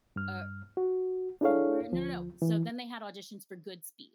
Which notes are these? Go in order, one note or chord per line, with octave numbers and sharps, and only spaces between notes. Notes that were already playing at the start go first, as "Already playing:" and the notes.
G2 F6
F#4
D4 E4 G#4 A4 C#5 F5
D2 F3
E3